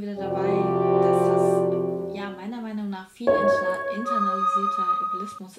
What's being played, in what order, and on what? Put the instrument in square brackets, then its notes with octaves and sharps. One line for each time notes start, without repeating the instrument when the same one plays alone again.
[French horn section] F2 C3 F#4 G4 D5
[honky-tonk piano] C#5
[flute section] D#6